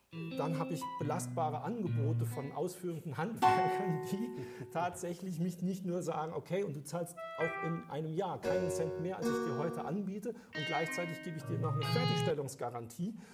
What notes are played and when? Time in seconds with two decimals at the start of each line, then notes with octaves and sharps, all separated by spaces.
0.13 E3
0.31 C4
0.82 B5
1.01 B2
1.87 A#2
2.31 B3
3.42 F#4 A5 C6
7.17 E5
7.41 G4
8.44 F#2 F#3
9.22 A#3 F#4
10.55 D#4
10.88 C4
11.40 A#2 C#3
11.64 D#6
11.83 B2 D3 E3 G#4